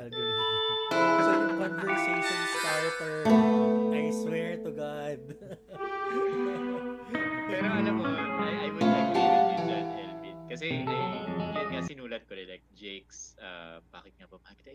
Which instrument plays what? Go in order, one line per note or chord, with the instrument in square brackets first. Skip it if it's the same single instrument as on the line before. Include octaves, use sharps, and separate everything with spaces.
[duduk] A4 [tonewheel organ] A6
[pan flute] B5
[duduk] F3 [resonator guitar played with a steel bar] E4 [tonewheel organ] G#4 C5 [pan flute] F#6
[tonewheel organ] E3 [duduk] D4
[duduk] F#3
[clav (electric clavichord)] E4 F4 G4 [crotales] D6 F#6 C#7
[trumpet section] B4 D#5 A5
[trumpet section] F4 A4 C5 [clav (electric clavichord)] B4
[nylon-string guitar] A3 B3
[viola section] G4
B3
[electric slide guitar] D#4
G3
A2
C#4
G#4
G#3
[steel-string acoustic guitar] C#3 A3 C#4 F4 B4 C5
F#3 G4 F5 F#5 A5
E3
[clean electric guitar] C3
A4
F#3
G#3
F2
G#3
D#5
F2